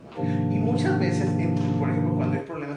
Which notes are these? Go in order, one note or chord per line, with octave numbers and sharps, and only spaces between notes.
G#2 C3 D#3 F3 A#3 D4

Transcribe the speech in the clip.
¿no? Y muchas veces, por ejemplo, cuando hay problemas